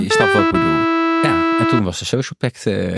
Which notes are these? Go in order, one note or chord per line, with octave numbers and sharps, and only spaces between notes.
A4
G4
E4
E4